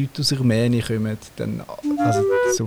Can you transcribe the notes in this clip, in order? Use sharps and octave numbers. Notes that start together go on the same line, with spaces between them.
D4
D4 F5
G4
B4
F#4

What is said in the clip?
Leute aus Rumänien kommen, dann, also so